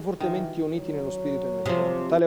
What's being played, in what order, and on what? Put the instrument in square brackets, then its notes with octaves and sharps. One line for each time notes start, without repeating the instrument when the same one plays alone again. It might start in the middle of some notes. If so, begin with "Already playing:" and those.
[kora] D#3 [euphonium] E3
[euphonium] F#3
[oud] C3 [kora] F3 G#4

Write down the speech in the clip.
fortemente uniti nello spirito e nel cuore. Tale